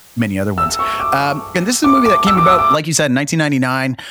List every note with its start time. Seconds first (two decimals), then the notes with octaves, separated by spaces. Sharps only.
0.58 E6
0.79 C#6
1.00 D6
1.84 D6
2.06 D6
2.27 E6
2.37 D6
2.48 E6
2.59 D6